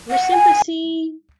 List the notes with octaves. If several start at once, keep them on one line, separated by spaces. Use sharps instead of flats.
F#5
G#5